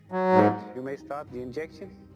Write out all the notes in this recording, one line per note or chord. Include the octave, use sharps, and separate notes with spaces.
F#3
G#2